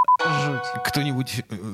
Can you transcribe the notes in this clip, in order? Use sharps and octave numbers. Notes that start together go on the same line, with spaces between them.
B4 F#5 C#6